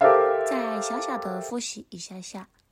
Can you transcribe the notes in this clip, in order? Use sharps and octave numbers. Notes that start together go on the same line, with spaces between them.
G4 A4 A#4 C5 E5 F5